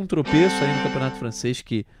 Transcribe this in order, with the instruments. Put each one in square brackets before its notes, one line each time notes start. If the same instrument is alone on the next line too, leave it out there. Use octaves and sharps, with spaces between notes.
[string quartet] G3 C4 A4 F#5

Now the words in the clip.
um tropeço aí no Campeonato Francês que